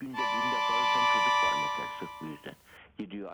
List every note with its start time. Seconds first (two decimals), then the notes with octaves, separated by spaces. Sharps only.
0.15 D5 A5 B5 C6 D6